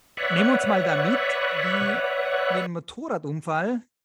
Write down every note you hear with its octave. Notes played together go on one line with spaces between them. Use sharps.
B4 C#5 D5 E5 F#5